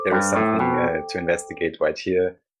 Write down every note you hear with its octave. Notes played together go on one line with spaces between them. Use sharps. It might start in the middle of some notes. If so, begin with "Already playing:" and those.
Already playing: A4 C5 D6
G2 G5
A2 A4
B2 G5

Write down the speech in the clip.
There is something uh, to investigate right here.